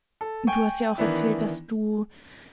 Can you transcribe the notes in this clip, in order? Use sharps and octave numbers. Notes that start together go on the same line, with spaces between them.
A4
G5 G#5 C#6
D#3 E3 B3 D4 E4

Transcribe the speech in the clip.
Du hast ja auch erzählt, dass du